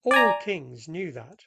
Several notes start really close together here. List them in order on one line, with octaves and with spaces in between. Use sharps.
D5 G#5 A#5